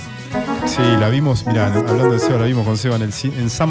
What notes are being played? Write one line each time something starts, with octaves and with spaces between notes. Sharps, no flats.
G#3 B3
A#3 C#4
B3 D#4
C#4 E4
B3 D#4
G#3 B3
E4 G#4
F#4 A#4
F#4 A#4
E4 G#4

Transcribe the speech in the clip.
Sí, la vimos, mira, hablando de Seba, la vimos con Seba en, el, en San